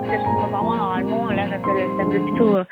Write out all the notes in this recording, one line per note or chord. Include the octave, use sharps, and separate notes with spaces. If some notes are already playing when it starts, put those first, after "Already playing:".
Already playing: A#2 G#3 C4 G5
G#5
A#2 G#3 C4 A#5
A#2 F3 A#3
C3 G3 A#3
A#2 F3 C4
D#3 G3 C4 C6
D3 F3 G#3
C3 F3 G#3 C4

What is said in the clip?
peut-être une fois par mois normalement. Là, j'appelle, j'appelle plutôt